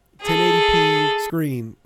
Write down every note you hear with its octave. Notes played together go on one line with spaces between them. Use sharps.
G#4 A4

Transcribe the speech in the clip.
1080p screen.